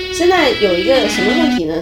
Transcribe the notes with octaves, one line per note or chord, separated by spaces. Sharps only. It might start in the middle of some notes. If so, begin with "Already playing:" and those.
Already playing: F#4
E4
D4
G#3
B3